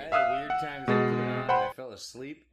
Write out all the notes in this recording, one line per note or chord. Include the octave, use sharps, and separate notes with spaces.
E5 F5 D#6 E6 F#6
F#5
B2 G#3 A6 C7
C5 F#5 G5 B5